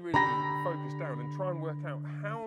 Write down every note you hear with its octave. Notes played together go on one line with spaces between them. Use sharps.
D3 G4 A#5 B5 A#6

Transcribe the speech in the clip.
really focus down and try and work out how